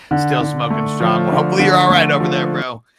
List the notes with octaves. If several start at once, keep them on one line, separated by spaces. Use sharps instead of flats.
D3
D3
A3
F3
D3
D3
A3
F3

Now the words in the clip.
Still smoking strong. Well, hopefully you're all right over there, bro.